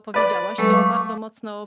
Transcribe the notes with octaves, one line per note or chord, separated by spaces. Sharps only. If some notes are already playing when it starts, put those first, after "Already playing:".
B4 D5
F#3 G#3 A3 B4
F5 C#6 D6